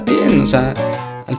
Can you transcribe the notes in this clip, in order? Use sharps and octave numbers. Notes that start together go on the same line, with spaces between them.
G#3 D#4 A#4
A#2 F#3 D4
B2